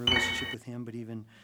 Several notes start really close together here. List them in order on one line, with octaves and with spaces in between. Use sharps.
F#7 C#7 A#6